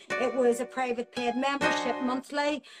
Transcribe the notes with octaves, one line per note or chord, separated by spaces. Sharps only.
F#4 D5
G#5
D4 F#4 C5 D#5 G#5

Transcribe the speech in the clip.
It was a private paid membership monthly.